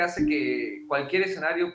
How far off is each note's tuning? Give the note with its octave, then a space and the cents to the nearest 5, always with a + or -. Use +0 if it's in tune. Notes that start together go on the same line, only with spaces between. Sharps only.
D4 +45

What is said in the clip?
hace que cualquier escenario